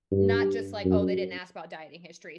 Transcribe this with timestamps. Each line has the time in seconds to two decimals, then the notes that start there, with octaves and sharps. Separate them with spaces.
0.11 G2
0.85 F#2